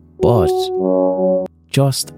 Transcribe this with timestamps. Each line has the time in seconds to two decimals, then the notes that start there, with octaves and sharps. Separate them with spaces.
0.21 F#4
0.79 F#2
1.16 F#3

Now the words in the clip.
But just